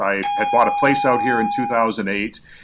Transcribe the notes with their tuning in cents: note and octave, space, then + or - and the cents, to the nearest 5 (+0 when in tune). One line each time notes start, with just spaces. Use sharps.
G#5 -30